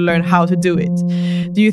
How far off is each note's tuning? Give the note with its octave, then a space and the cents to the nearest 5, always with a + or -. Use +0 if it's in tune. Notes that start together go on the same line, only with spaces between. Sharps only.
F3 +15
F3 +10